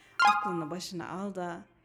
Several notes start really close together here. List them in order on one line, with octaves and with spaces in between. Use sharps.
F6 C6 G#5 D#6